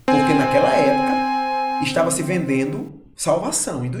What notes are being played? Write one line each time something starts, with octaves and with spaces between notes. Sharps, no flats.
C4 G#5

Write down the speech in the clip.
Porque naquela época estava se vendendo salvação